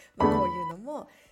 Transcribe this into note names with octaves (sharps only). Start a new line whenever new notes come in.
E2 D3 A3 D4 B5